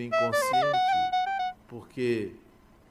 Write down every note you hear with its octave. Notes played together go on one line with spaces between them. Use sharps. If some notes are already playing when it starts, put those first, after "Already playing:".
E5
D5
C5
F#5
D5
F#5
G5
F#5
F#5
G5
F#5